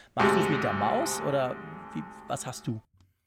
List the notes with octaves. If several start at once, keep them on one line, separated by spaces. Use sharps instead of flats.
D2 G#2 C3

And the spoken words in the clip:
Machst du es mit der Maus oder wie, was hast du?